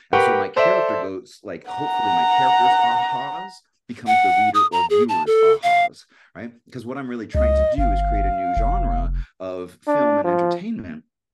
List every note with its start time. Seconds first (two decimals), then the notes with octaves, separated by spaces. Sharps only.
0.13 G4 A#4 B4 F#5 G5 C#6
0.56 A4 C5 D5 E5
1.71 F#5 A#5
4.07 F#5
4.54 D#6
4.72 A#5
4.90 G#4
5.09 A5
5.27 A4
5.63 F5
7.35 C#2 D#5
7.78 G1 F5
8.57 F1
9.87 D4
10.24 F3